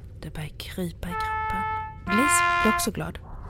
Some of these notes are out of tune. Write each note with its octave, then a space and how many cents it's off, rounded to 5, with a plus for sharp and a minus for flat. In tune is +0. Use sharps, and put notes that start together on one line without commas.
A4 -15
F4 -5